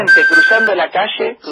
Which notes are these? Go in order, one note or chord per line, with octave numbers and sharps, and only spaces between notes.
G6
G6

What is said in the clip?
enfrente cruzando la calle Sí.